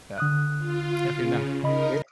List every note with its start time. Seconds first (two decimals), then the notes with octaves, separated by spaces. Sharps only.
0.18 D3 D#6 F#6
0.58 F4
1.14 C#3
1.63 C#3 D#4 A#4 D#5 B5